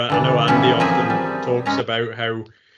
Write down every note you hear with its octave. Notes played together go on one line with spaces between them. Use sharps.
D3 E3 D4
A2 E3 F3 C#4 E4
F3 A#3 C4 G#4 E5 G#5
G3
G#3 C#4 A#5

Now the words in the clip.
I know Andy often talks about how